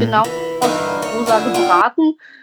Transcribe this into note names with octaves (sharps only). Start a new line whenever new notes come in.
E3
G2 D3 E3 D#4 E5 F5
C#5
F2 D3 E4 G#4
F4 C#5 E5 F#5 G5